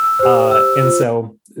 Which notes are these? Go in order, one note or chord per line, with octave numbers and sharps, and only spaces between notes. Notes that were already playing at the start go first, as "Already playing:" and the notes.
Already playing: E6
G4 C5
E6
F4 C5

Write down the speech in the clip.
Uh, and so